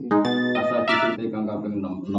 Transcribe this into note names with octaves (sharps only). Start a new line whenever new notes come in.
G#3 D#4
B2 A6
D#5
E5 A#5 D6 F6 F#6 A6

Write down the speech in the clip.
Asal disute kang kaping